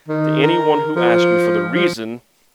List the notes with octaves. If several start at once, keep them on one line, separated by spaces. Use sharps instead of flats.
D#3
A#4
F3
F3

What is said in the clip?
to anyone who asks you for the reason